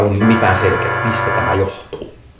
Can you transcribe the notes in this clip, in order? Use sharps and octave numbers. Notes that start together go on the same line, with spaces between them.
G2 B2 F4 C#5 D5 B5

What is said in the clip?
ole niin mitään selkeää, mistä tämä johtuu.